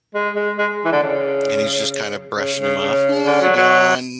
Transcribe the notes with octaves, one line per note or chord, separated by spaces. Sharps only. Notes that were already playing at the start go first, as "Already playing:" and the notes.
G#3
G#3
G#3
E3
D3
C#3
C#3
C#3
C#3
D3
F#3
F#3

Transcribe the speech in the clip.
and he's just kind of brushing him off. Oh, yawn.